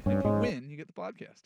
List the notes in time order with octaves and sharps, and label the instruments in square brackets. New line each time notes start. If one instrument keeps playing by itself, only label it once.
[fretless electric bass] G2 [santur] C#4
[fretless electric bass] G#2 [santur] G#3